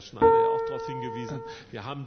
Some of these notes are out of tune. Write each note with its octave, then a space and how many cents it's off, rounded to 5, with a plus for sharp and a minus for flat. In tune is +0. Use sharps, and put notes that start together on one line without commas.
A#4 -45